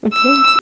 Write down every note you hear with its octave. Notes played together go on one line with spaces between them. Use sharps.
E6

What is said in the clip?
Pronto.